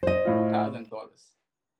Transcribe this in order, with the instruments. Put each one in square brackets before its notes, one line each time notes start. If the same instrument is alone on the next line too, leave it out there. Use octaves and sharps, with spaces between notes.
[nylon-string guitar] C5 D#5
[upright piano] A2 F4